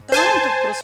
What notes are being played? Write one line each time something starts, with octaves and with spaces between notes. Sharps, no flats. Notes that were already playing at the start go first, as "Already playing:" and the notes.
C5 G#5 A5